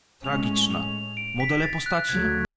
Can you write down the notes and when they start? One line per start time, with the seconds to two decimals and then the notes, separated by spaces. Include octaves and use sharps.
0.24 A2 G#3 C#4 F7
0.70 F7
1.17 D7
1.40 B6
1.62 A6
1.86 F#6
2.09 D2 C#3 F#3 A3 G#6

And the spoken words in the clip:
tragiczna. Modele postaci